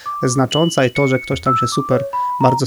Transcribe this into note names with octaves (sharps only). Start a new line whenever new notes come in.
D6
F#7
C#7
E6
D6
C#5
B5
A#5